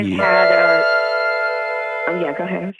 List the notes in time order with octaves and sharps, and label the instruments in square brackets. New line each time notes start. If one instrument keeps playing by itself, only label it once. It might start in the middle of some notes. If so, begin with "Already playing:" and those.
[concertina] A4 F5 [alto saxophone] B4 [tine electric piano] D5 E5 B6 [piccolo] F6